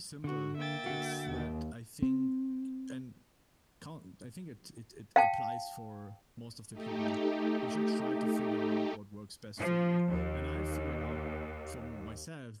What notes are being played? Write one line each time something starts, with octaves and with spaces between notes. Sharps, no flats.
D3 F#4
A#3 E5 G5 A6
D3 F#4
D#2
C4
F5 G5 A5
A3 D#4 G4
F3
D#2